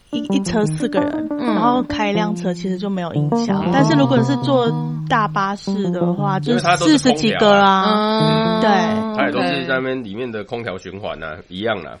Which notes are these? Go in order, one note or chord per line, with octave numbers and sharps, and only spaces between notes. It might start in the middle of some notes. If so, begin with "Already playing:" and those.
D4
G3
F3
D#3
D4
D4
D#4
D4
D#4
D4
D4
F3
D3
A#3
G3
F3
D#3
D3
C3
C3
C3
D#3
G3
F3
F3
D3
D#3
F3
A3
D4
C4